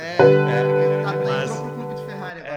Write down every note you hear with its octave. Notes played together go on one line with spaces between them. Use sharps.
D3 G3 B4